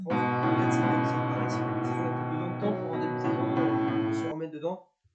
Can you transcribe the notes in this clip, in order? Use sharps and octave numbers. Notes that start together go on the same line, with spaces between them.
G#2 B2
A2 C#3
B2
C#3
G#2 B2
G#2 B2
A2
B2 D#3
D#3 F#3
B2 D#3
A2 C#3
A2 C#3
A2